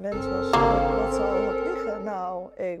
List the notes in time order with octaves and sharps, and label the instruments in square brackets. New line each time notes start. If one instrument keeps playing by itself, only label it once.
[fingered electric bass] F#1 [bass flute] C4 [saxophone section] C#4 A4 A#4
[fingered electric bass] G#1 C#3 D4 [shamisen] A#3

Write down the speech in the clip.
wens was, wat, wat ze al had liggen. Nou, ik